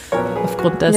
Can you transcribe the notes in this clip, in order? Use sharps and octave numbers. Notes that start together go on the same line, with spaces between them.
A#1 A#2 F#3 B3 A#4 C#5
G#4 B4
F#4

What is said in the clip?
Aufgrund dessen.